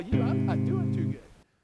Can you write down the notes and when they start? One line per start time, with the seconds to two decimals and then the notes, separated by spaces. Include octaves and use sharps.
0.12 G#2 C3